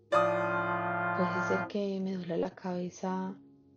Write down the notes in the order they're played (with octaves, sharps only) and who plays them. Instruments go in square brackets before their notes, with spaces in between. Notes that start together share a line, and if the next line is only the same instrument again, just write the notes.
[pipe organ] A2 F3 F4 [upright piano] D5 D#6